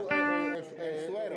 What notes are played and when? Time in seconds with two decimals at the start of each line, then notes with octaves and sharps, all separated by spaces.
0.11 D4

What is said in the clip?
el- el- suero.